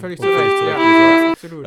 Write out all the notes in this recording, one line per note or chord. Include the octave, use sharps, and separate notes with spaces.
G4
E4